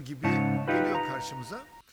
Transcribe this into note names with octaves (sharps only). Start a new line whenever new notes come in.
G#2 C#3 C#5 A5
D#4 F4 G4 B4
A#5